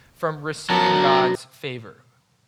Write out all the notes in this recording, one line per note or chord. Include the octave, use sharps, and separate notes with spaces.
F#2 F#3 B3 A5 A#5
D4